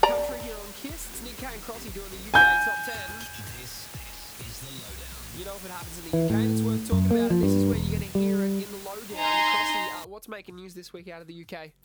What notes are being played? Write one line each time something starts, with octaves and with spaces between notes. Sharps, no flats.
D5 A#5
G#5 G6
E3
A2
F#2
A#3
F3
G2
E1
G3
D#4 G#5 A#5 C6